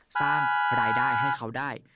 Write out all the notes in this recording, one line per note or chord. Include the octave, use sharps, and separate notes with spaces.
G#5 B5 F6 F#6